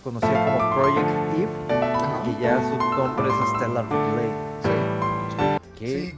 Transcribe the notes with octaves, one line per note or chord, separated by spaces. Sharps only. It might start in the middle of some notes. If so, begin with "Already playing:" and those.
A2 F3 A3 E5
F5
E5
D6
C6
C6
D3 F3 A3
B2 A3 D5
E5
B5
B2 A3
C6
E6
E6
A2 G3 D6
C6
C6
E6
D3 A3 D6
A2 E3 G3
C6
D3 G3 A5